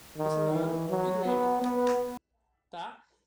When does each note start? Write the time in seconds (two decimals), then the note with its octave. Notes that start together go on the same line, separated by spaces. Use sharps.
0.18 D#3
0.53 E3
0.89 F#3
1.25 B3
1.62 B3